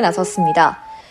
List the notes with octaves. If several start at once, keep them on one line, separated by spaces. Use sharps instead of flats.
G#4
G#5
A5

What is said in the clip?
나섰습니다.